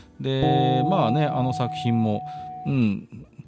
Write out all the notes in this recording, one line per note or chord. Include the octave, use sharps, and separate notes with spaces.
D#3 F#5